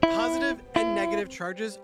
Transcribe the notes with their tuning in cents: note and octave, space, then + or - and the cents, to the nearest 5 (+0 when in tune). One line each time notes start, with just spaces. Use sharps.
E4 +0
E4 +40